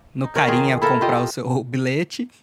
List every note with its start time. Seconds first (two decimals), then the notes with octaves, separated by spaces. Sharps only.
0.24 D#4
0.36 A#4 C#5 D5
0.48 D#3 F4 G#4
0.82 E4 A4 A#4
1.01 F4 G4 D#5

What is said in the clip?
no carinha comprar o seu bilhete.